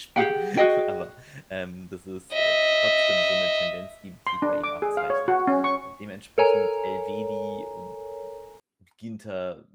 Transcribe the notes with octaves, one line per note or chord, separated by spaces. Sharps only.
G4 G#4 F#5 G5
F#4 G#4 D#5 G5
D#5 E5
C6
D4
D6
G#4
F5
C#5
F#4
C#4
C#6
A4 A#4 C#5 G#5 A#5